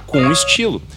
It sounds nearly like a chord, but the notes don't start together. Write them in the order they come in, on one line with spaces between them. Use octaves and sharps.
F5 D#5 C#5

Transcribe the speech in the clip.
com estilo.